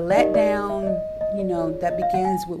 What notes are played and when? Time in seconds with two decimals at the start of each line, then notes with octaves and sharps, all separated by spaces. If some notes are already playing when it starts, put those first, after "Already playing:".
0.10 D5
0.17 D#4 G4 A#4 D#5
0.34 D5
0.69 E5
0.83 D5
0.87 D#5
1.21 D#5
1.39 D5
1.56 F4 G#4 C#5
1.90 D#5
2.02 F5
2.14 F#5
2.25 G#5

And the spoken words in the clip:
letdown you know, that begins with